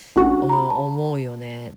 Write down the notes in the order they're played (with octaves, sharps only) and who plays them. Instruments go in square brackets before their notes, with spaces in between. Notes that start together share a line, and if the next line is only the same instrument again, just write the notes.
[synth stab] A1 F#4 [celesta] D4
[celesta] A#5 B5
A5